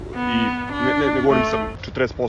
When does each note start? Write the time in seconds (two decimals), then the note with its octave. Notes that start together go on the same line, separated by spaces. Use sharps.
0.14 B3
0.72 D4
1.30 A3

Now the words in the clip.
I ne, ne, ne govorim sam 40%